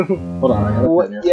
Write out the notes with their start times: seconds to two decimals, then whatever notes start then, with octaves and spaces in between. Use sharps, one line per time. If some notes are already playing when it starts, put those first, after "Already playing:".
0.14 F2
0.48 D#2 G#2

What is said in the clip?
Hold on, I got a what pen here.